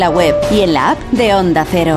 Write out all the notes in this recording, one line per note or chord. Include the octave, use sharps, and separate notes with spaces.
D5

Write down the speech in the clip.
la web y en la app de Onda Cero.